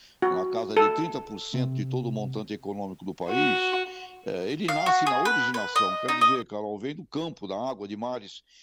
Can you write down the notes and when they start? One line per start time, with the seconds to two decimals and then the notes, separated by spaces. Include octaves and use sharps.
0.22 F#4
0.77 A4
1.54 C3
3.29 F#4
4.68 F5
4.86 F#4
5.07 G#4
5.25 B4
5.54 B4
5.76 D#5
6.08 D#4
6.21 D#5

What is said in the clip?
na casa de 30% de todo o montante econômico do país, é, ele nasce na originação, quer dizer, Carol, vem do campo, da água, de mares,